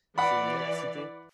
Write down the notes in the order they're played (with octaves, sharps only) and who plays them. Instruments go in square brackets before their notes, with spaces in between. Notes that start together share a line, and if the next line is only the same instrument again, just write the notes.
[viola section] E3 D5 [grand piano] F#5 B5